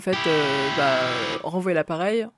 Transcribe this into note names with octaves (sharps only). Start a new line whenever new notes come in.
E4 G4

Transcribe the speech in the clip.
fait euh, bah, renvoyer l'appareil.